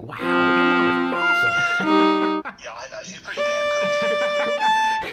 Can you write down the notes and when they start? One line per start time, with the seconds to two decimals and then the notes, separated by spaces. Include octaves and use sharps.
0.22 F3 C4
1.16 F5
1.84 G3 D#4
3.38 D5
4.60 A5